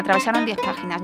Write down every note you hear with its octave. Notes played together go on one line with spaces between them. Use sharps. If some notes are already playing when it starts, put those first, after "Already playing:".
Already playing: G2
C4 C5
G2 D#4 D#5
B4
C4 C5
G2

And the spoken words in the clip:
atravesaron 10 páginas.